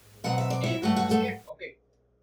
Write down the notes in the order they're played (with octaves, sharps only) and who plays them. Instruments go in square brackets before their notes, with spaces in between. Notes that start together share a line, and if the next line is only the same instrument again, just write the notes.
[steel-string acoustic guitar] B2 F#3 C4 F#5
E5
D5
E4 E5
G2 F#3 A3 F#4 F#5
F#4 F#5
A3 A4